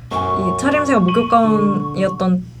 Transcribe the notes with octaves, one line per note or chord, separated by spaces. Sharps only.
F#2 G#5 C#6
D#7 F#7
D3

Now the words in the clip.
이 차림새가 목욕 가운이었던